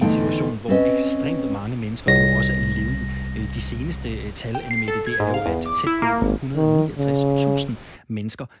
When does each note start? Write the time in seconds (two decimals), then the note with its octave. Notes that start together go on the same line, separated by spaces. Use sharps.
0.01 E2 D3 A3 D#4 G5
0.68 C4 C#4 B4 D#5
2.07 C2 A#6
4.55 G5
4.71 C7
4.88 A4
5.07 G#6
5.20 G#2
5.34 F5
5.46 E2
5.66 D6
5.86 E4
6.02 A#3
6.22 G#1
6.56 D#3
6.98 C#3